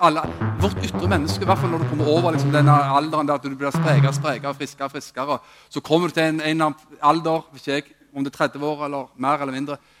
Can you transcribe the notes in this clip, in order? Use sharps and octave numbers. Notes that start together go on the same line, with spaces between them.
E2
A2
F#2
F#2
G2
G2
F#2
G2
A2
C#3
B2
B2
B2
B2
C#3
E3
D3
C#3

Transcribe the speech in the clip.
Alle, vårt ytre menneske, i hvert fall når du kommer over liksom, denne alderen der at du blir sprekere, sprekere, friskere, friskere, så kommer du til en, en alder ikke jeg, om det er 30 år eller mer eller mindre,